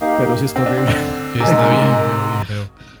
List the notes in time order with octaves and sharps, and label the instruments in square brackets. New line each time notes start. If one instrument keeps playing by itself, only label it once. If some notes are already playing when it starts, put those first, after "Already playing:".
Already playing: [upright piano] A#3 [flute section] D#4 G4 A#4 F5
[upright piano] C4
D4
C4
D3
[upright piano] C3 [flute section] A#4 D#5 G#5
[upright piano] G#2
G#2
G#2
G#2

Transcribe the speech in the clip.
pero sí está horrible. Sí, está bien feo, bien feo.